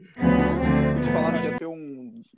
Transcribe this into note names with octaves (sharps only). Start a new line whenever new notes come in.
D2 C#3 F3 B3
D2 D3 F3 A3 C4
A#2 F3 A3 B3